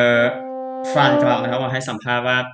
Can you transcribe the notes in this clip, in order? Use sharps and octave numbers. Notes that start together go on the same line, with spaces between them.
C4
D4
C4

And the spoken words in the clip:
อฟรานกล่าวนะครับมาให้สัมภาษณ์ว่า